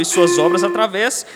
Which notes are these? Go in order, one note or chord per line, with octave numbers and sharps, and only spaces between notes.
F4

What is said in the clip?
e suas obras através